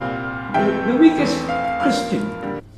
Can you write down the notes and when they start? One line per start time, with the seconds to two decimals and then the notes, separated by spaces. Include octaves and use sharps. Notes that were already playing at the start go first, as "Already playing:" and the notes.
Already playing: C2 A#2 G3 C4 F5
0.54 F2 E3 A3 C4 E5 G5
1.17 E2 E3 A3 C4
1.49 F5
1.64 F5
1.80 G2 F3 A#3 F5
2.42 D3 G3 A#3